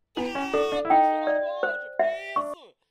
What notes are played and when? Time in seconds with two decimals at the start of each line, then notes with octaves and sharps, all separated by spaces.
0.17 B3 E4
0.35 C#4
0.53 D4 A4
0.72 D4
0.85 E4
0.90 D#4 G5
1.27 D5
1.63 C5
1.99 E5
2.36 D4 C#6